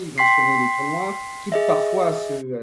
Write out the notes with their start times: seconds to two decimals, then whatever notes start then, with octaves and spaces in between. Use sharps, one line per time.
0.18 G5 C6 B6 C7
1.52 G#4 D#5 E5